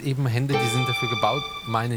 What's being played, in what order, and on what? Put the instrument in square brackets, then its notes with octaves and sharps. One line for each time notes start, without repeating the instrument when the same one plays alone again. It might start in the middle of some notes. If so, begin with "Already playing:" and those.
[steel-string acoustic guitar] A4 G5 [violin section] D6